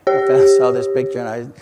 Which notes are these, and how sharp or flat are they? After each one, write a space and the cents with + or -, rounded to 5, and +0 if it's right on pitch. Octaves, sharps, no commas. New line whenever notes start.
G4 +5 C#5 -25